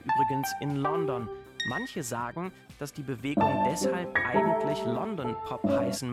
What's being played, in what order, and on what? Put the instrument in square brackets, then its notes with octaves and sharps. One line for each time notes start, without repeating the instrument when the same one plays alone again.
[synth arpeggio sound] A5
G5
G4
A#6
[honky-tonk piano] G1 A5
G3 C4
G#6 A#6 C#7
G3 A3 A4 A#5
A4
G1 C#4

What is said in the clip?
übrigens in London, Manche sagen, dass die Bewegung deshalb eigentlich London Pop heißen